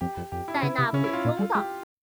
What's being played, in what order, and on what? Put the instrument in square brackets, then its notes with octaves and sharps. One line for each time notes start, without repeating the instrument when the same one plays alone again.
[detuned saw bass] F2 [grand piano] G4
[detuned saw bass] F2
[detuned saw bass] F2 [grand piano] G4
[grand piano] E4
C#4
[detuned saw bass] C#3 [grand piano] E4
[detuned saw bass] C3
[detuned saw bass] C#3 [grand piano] C#4
[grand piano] E4
F4
[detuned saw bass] A#2
G3
[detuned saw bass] G#3 [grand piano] G4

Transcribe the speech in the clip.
戴娜补充道